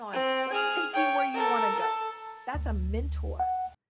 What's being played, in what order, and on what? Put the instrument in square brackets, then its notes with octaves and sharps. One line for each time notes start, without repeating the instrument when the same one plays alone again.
[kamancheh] C4
G#4 F6
C#5 G5
A4 A#4
A4
[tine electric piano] D2
F#5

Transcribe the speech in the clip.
on? Let's take you where you want to go. That's a mentor.